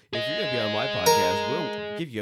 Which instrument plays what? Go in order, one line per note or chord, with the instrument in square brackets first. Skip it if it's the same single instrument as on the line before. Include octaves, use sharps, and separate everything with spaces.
[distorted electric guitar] G#4 D#5
[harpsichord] A#4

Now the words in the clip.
if you're going to be on my podcast, we'll give you